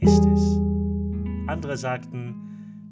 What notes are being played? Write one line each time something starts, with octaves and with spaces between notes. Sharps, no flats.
E2 G3 G#4